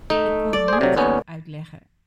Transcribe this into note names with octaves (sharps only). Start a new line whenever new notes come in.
A3 D#4
D5
G#4 C5
C3 F#3
D#2 B3 C#4